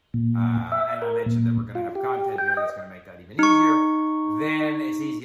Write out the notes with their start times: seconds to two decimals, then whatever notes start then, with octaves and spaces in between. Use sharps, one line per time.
0.14 A#2
0.72 E5
1.02 A#4
1.26 A#2
1.75 F4
1.95 G4
2.38 G5
2.57 D#5
3.39 D#4 C#6